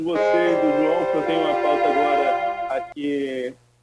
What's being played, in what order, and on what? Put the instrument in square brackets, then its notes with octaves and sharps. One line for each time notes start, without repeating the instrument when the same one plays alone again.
[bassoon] G#3 [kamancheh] C5
[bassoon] G3
[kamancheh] F4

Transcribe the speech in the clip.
você e do João, porque eu tenho uma pauta agora aqui